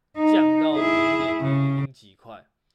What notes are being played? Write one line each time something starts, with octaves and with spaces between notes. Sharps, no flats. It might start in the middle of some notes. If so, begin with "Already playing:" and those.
D#4
E4 G#4
C#3